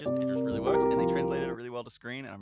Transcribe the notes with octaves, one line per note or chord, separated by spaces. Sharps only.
C3 D5
A#4
C2
G4
A#4
G4
F3 F4